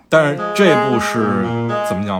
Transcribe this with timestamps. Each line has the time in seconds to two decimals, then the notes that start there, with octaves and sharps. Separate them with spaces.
0.14 F3
0.39 G#3
0.66 G#3
0.91 G#3
1.18 A#2
1.43 A#2
1.69 G#3